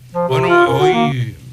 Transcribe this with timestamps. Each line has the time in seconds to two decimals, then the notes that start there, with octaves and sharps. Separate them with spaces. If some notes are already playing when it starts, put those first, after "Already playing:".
0.14 F3
0.28 C3
0.49 F4
0.67 F#2
0.79 F#4
0.93 A#3